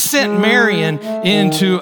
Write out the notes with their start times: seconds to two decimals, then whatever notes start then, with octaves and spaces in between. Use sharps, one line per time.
0.18 G#3
1.03 A3
1.29 D#3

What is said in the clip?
sent Marion into